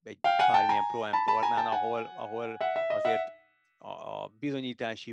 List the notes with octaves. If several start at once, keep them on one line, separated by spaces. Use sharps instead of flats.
F5 G5
F#5 G#5
G5 A5
G#5 A#5
A5 B5
A5 B5
G#5 A#5
G5 A5
F#5 G#5
E5 F#5
E5
D#5
E5 F#5